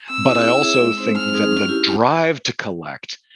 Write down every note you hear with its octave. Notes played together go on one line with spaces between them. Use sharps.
C4 E6
E4 G#4 C#5 E5
C4
E4 G#4 C#5 E5
G#3
C4 D#4 G#4 C5
G#3 F6
C4 D#4 G#4 C5
C#4
E4 G4